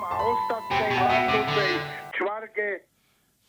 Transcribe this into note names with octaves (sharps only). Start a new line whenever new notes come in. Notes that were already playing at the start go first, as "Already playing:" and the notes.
Already playing: C6
A5
B5
C3 G5
B2
F#5
B2 E5
C3 D6
D3 D6
D6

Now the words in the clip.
a ostatnej vládnúcej čvarge,